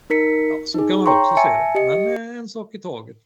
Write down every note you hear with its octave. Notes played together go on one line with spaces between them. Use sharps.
D#4 A#4 B6 C#7
D#4 G#4
C#5 G5 A#5 C6 C#6
E5 G#5 A5 C#7
G4 D#5 C#7